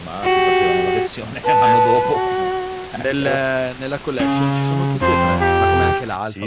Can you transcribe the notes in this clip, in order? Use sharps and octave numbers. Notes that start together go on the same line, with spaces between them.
F#4 G4
B4 A5
F#4
C#3
F2 C5
G4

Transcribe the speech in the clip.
ma ti facevano la versione l'anno Eh, sì. dopo. no? Eh, Nel- nella collection ci sono tutti e tre, ma come Sì. anche l'alfa,